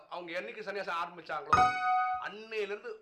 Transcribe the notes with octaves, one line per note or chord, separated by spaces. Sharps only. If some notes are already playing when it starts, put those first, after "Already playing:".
F#5 D#6